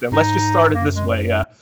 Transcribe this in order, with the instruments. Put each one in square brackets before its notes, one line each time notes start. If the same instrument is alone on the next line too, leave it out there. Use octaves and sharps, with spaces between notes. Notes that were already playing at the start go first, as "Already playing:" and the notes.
[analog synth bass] G#2 [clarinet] D#4
[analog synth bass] F#2 [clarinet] A#3
[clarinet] G#3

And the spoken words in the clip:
Then let's just start it this way. Uh,